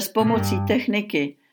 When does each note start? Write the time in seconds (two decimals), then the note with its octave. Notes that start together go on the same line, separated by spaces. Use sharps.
0.20 A#2
0.27 A#3
0.34 G2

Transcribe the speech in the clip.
s pomocí techniky